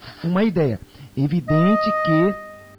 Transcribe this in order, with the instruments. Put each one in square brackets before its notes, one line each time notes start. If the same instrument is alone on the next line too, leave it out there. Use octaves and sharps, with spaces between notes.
[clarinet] D#5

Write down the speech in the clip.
uma ideia. Evidente que,